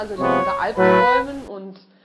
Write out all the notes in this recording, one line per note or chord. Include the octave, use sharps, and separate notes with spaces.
C3 F3 G#3 B3 C#5
A2 F#3 A3 B4